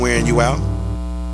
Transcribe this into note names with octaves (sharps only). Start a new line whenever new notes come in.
D3 E3
G2